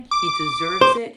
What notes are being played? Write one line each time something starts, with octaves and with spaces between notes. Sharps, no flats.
D6
C5